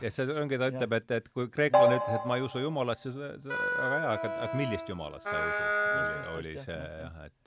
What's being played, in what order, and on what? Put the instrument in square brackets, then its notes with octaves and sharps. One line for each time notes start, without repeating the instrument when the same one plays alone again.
[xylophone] D5 G5 G#5 C6
[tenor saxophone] B4
E4
G#3